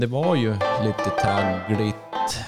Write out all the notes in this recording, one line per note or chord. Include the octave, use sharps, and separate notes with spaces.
E3
A3 C4 D5
E3 D5
G5
F5
A3 C4 E5
E3
A3 C4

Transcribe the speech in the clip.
det var ju lite traggligt.